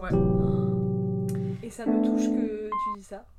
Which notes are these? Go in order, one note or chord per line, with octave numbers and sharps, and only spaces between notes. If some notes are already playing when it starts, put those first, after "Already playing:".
A2 C3 E3 F#3 G4
A3 B3 D4
C6